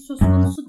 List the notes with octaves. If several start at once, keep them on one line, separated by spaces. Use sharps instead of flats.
F#2